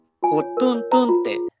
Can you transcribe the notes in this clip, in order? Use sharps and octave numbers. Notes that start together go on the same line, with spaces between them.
F4 G#5
C#5
A#4
C#5
C5 A#5
F4
G#4